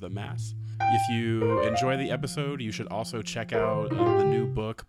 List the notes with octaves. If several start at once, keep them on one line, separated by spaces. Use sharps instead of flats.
A2
A#2
A2
G5
A2
A2 A#4
C5
F2 D5
D#5
F5
F3
F3
D#3
F3
D#3
F3
F3
A#4
F3 C5
D#3
C3
D#4
A#2 F4
A2 G4
D3
C3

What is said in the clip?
the Mass. If you enjoy the episode, you should also check out uh, the new book,